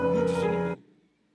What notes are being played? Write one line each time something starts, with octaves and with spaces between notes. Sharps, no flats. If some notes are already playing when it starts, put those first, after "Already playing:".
Already playing: F1 F2 C#3 B4
A#4
A#4
G#4